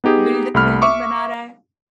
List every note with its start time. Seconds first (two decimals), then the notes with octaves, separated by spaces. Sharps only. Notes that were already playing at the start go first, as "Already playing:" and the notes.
0.04 B3 D#4 G4 G#4
0.54 C2 A3 B5 F6
0.82 E5 C#6 D6